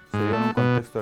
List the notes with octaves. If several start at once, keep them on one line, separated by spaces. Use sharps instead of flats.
G#2
A3
B2